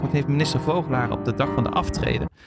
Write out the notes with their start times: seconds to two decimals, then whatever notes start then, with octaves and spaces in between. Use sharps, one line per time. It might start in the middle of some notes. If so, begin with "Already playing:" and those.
Already playing: F2 C3 D#3
0.41 F2 C3 D#3
0.92 A#1 G#2 G3 D4
1.43 A#1 G#2 G3 D4
1.95 G1 F2 D#3